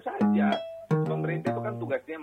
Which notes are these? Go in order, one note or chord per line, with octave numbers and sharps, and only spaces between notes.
G#2
E5
D#3
D#2
A#2